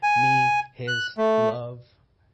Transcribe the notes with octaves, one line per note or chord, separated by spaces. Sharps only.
G#5
F#6
A3